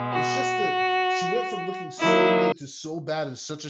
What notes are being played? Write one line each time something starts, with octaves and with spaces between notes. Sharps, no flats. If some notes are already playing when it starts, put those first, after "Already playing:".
Already playing: B2 G#3
F#4
D#3 F#3 A#3 E4